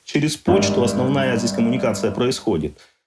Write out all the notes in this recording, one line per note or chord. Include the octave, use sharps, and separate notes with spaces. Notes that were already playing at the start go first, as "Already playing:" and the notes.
G#1 G2 G3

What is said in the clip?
через почту основная здесь коммуникация происходит.